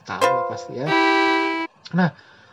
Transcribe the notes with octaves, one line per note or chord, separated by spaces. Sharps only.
F4 B4 C5
E4 G4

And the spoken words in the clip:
Tahu lah pasti ya. Nah